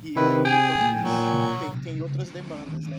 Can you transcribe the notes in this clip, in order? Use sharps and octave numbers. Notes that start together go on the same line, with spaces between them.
C3 D#3 E4 B4
G#4 G5 G#5
A#2 F#3